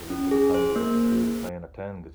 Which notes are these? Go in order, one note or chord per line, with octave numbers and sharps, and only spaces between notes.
C#4
G#4
C5
A#3